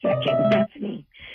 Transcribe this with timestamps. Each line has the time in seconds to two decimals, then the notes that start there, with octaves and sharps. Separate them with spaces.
0.05 D5
0.12 C3 D#5
0.28 C3 E5
0.44 G#3 E5